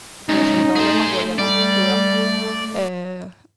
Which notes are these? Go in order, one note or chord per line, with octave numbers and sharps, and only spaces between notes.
C2 G#2 C#4 D#4
A3 G#4 C5
G3 D5